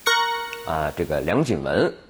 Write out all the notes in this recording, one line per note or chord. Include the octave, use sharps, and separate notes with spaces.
A#4 C#6 F#6 A#6 C#7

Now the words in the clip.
啊，这个梁锦文